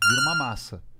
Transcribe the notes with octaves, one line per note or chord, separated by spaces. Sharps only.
F6
F#6
F6